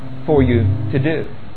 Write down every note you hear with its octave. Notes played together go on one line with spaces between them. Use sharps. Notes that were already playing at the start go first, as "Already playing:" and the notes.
Already playing: C3
C3
F2
G2
G#2